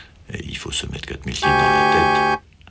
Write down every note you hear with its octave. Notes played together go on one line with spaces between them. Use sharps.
D2 G4 G#5 C#6 G6